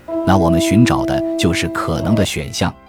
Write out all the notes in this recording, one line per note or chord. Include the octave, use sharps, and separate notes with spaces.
E4
C#4
D#4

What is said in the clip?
那我们寻找的就是可能的选项。